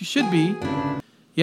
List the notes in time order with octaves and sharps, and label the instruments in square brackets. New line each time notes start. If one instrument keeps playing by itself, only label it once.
[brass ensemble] E3 A3 F#4 [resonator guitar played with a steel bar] G#4 G5 G#5
[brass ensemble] A1 [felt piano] D2 C#3 [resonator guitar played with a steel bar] D4 E4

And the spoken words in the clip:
you should be, you